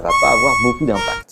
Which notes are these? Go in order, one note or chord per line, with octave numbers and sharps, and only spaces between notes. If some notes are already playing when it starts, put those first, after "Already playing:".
C#6
A#4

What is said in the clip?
va pas avoir beaucoup d'impact.